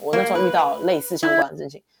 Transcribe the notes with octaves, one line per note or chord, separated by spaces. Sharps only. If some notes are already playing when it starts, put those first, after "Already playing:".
A#3
B4
E4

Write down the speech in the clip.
我那时候遇到类似相关的事情，